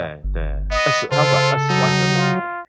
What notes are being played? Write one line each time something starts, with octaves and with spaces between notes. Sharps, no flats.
G1
B3 D#5
C#3 F4 A4 C5
F#3 D#4
F4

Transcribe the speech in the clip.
对对，二十他要管二十万个人呢、